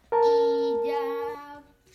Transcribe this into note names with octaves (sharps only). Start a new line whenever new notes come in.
A#4 A5 A#5